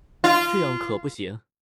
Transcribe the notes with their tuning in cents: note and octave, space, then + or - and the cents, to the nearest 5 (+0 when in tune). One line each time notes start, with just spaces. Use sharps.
F4 -20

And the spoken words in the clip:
这样可不行，